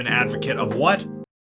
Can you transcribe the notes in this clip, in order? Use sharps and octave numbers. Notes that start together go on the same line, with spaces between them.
G#2 D#3 A#3 G4 A#4
G#4 C5
G4 A#4
G#4
G#2 D#3 A#3 G#4 C5